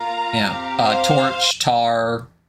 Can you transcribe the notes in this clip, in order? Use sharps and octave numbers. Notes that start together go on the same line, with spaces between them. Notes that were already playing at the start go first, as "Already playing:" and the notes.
Already playing: A#3 F4 F5 A#5
C4 G4
C5 F5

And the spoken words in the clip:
yeah, uh, torch, tar,